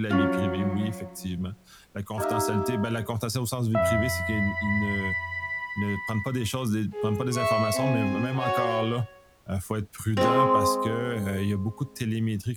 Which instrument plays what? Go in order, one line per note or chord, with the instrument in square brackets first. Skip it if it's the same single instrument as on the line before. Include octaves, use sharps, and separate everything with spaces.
[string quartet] F#3 [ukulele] C#4 F4
[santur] A#3 D#4 E5 [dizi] G4
[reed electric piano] F2 E5 [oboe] B5
[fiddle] G#4
E5 C#6
C4 G#5
F#4 C#5
[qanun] G#3 C4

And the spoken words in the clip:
la vie privée. Oui, effectivement. La confidentialité, ben la confidentialité au sens de vie privée, c'est qu'ils ne ne prennent pas des choses, ne prennent pas des informations, mais même encore là, il euh, faut être prudent parce que euh, y a beaucoup de télémétrie